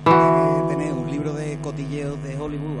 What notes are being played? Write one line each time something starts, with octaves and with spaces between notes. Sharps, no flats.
E3 F#4